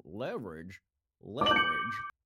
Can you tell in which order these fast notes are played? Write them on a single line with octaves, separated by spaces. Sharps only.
D6 F#7 G6 C#7